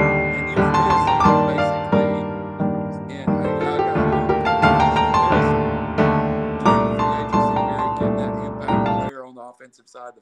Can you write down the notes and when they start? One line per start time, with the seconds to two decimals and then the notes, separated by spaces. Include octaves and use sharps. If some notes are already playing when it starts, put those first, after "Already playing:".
Already playing: D#2 D3 G3
0.56 D#2 D3 G3
0.74 A5 C6
0.90 A5 C6
1.07 G5 A#5
1.20 D6
1.24 G2 D#3 A#3 D4 A5 C6
1.58 D5 F5
1.92 G2 D#3 A#3 D4 A#4 D5
2.59 G2 D#3 A#3 D4
3.27 G2 D#3 A#3 D4
3.45 A4 C5
3.61 F4 A4
3.79 G4
3.95 D#2 D3 A3 F4
4.12 G4
4.29 G4 A#4
4.45 F5 A5
4.62 D#2 D3 A3 F5 A5
4.80 G5 A#5
4.96 G5 A#5
5.14 A5 C6
5.30 D#2 D3 A3
5.98 D#2 D3 A3
6.65 C2 A#2 A3 D4 A#5 D6
6.99 A5 C6
7.33 C2 A#2 A3 D4 A5 C6
7.56 G5 A#5
7.78 A5 C6
8.00 C2 A#2 A3 D4
8.68 C2 A#2 A3 D4 G5 A#5
8.86 F5 A5